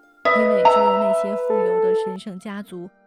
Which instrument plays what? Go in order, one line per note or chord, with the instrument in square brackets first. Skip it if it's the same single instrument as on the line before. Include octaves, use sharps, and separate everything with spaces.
[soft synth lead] B4 [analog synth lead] D#5 [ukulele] E5
[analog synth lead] E5 [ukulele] A#5
[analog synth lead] A4